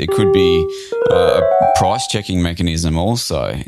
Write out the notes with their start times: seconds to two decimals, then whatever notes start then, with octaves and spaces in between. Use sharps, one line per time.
0.08 G4
0.23 G4
0.92 A#4
1.02 B4
1.12 C5
1.28 C#5
1.42 E5
1.51 F#5
1.62 G5